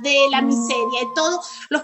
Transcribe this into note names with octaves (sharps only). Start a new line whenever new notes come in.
C#6
A#3
C6